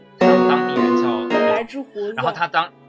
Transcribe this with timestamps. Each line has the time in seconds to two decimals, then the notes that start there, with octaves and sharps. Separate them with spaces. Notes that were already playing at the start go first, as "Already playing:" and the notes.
0.21 F#3 B3 F#4 C#5
0.76 B3 F4 B4
1.30 A#3 D#4 G#4 D#5